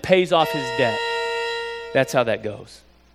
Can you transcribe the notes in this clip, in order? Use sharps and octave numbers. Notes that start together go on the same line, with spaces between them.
A#4 E5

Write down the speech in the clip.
pays off his debt. That's how that goes.